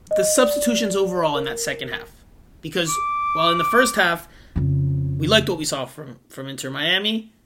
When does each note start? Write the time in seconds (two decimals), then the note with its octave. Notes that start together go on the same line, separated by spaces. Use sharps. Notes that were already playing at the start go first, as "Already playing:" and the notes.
0.11 D#5
0.37 D5
1.35 A#4
2.88 D6
4.56 F2 C#3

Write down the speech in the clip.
the substitutions overall in that second half. Because while in the first half we liked what we saw from from Inter Miami,